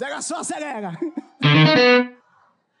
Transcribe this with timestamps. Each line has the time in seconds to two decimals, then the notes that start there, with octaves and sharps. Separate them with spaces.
1.45 D3
1.55 D#3
1.66 D#4
1.76 B3